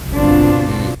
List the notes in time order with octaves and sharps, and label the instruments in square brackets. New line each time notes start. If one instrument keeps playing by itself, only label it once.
[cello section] G2 B2 D3 C4 D4 F4